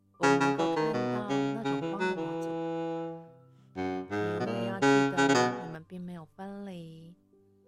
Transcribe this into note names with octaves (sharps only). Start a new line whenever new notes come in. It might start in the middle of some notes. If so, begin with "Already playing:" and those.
C#3
C#3
E3
D#3
B2
C#3
C#3
E3
F#3
E3
F#2
G#2
B2
A#2
C#3
C#3
C#3
B2